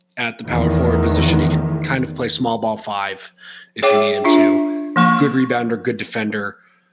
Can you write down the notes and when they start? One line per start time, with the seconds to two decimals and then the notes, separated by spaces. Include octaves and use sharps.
0.46 E2 A2 D#3
3.82 G#4 C#5 E5 G5 D6
4.24 D4 F4 E5
4.96 F3 A#3 C#6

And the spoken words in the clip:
at the power forward position. He can kind of play small ball five if you need him to. Good rebounder, good defender.